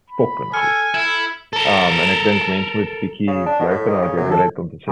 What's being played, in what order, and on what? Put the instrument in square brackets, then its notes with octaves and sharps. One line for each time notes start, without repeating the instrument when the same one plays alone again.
[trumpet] B5
[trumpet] A4 [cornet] G#5 [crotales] F6 C#7
[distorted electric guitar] E4 [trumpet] A4 [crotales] G#6
[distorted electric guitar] A4 A#4
[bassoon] C#3
D4
B2
A2
D#3
C#3
F#2
A4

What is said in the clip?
fucking goed. Um en ek dink mense moet bietjie luister na wat jy Ja. het om te sê.